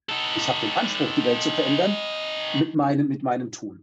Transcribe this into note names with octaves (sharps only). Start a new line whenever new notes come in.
D#4 A4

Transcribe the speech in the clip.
Ich habe den Anspruch, die Welt zu verändern, mit meinem, mit meinem Tun.